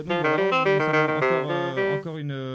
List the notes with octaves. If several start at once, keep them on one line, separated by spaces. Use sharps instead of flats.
F3
D#3
G3
C4
G3
D#3
D#3
D#3
C3
F3
G3